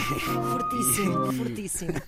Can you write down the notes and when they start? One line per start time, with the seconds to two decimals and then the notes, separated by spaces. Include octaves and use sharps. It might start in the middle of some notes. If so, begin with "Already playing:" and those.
Already playing: D6
0.25 C3 F3 A#3 F4 D#6
0.42 D#6
1.05 C3 G3 C4 D#4 D6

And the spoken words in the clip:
Fortíssimo, e, fortíssimo.